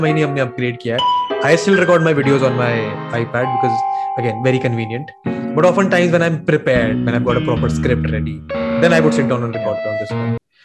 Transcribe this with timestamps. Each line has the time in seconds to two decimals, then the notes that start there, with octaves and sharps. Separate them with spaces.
0.06 F#4 A4 F5
0.98 B5 F#7
1.30 G4 G#4 E5
1.73 G6
2.23 C3 D#3 A3 G#4 A4 G#5 E6
3.42 G4 G5 G#5 C6
5.26 C3 F#3 A#3 C#4
6.75 B1
7.29 D#3
7.56 D#2
8.50 A#3 C#5
9.54 E5
10.11 A#2 A#4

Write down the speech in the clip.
महीने हमने अपग्रेड किया है। I still record my videos on my iPad because again very convenient but often times when I am prepare when I got a proper script ready then I would sit down and record on this one